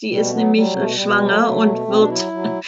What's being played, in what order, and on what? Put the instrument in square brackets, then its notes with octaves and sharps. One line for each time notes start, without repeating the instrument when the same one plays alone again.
[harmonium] B2 G3
A3
F#3 B3
F#3 G3
B2 A3
G3
B2
G3
F#3
A3
F#3
B2
B2 C4
D4
F#3 E4
F#3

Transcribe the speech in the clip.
Die ist nämlich äh, schwanger und wird